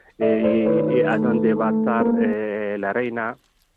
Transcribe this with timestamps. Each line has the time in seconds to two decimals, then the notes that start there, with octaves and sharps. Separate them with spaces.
0.21 A3 D5 E5
0.43 C5 D5
0.66 D#3 B4 C#5
0.88 B4
1.11 A3
1.56 A3
2.00 A#3 A#4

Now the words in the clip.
eh, y, a donde va a estar la reina